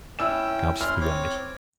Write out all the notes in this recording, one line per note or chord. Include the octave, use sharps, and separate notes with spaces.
C#4 E4 G5 E6 E7
C#4 E4 C6 F6
C4 C#5 D6